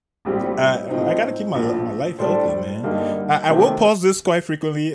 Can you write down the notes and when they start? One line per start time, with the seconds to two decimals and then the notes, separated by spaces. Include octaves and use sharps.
0.25 A#1 A2 G3 C4 G4
0.89 A2 F3 C4 D#4
1.54 A#1 A2 F3
2.19 A2 G3 D4 A4 C5
2.83 G2 D3 G3 A#3 D#4
3.48 C3 D#3 A3 C4